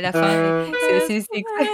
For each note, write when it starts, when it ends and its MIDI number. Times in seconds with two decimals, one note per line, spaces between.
0.14 0.61 52
0.73 1.00 71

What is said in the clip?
la fin c'est